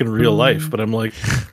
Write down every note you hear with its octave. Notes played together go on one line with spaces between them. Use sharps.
D#3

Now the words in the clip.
in real life, but I'm like.